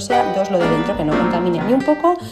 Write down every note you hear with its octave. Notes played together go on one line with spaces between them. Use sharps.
G4 B4 D#5 F#5 G5
G#3 A#3 B3 D4
A#2 F#3 A3 A#3 C4 D4
D#3 B3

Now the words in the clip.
sea, dos, lo de dentro, que no contamine ni un poco,